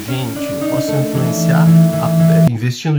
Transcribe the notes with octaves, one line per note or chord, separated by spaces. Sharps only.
C#4
D4
D#4
A3
E3
E3
E3
E3